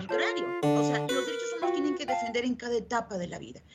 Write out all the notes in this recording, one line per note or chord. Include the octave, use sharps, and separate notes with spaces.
F4 A4 C#5 A5
D3 D4
F#4 B4
A#4
F4 F#4 F5 G5
F5 G5 A5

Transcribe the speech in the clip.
contrario, o sea, los derechos humanos tienen que defender en cada etapa de la vida